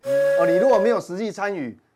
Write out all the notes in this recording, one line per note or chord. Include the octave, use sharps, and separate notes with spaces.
C#5